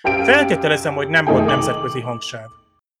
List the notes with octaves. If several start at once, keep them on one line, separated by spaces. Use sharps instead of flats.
F#2 G4 F5 G5 D7
F1 D#3 A3 D#4 G#4 G5
D6 F#7